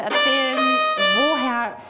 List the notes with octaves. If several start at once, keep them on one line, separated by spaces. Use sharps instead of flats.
D5
D#5
D5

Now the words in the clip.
erzählen, woher